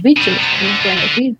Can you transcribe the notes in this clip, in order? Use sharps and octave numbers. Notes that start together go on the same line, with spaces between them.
B2 G3
C3 B3
G#2
D3
G2 F4
D3